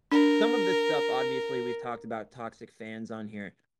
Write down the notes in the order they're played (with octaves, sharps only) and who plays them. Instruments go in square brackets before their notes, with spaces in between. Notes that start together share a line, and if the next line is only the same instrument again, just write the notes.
[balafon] D4 [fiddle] A#4